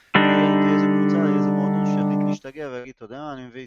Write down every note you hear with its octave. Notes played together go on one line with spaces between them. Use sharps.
D3 G3 D4 D#4